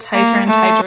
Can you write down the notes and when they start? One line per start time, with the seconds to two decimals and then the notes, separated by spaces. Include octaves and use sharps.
0.14 A#3
0.47 A3